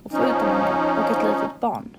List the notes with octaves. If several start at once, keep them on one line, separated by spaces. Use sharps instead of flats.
F3 C#4 D#4